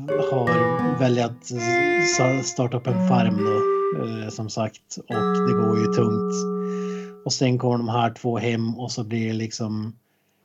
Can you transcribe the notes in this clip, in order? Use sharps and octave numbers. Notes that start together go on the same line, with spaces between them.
G4 G#4 C#5
E3 B4 D6 A#6
B3
F4
F#3
G4
F#3 G#4 D6 E6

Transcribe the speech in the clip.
har väljat att starta upp en farm då. eh, som sagt. Och det går ju tungt. Och sen kommer de här två hem och så blir det liksom